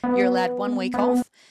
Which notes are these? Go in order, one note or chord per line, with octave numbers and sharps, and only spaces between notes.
B3
B3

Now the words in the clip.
You're allowed one week off.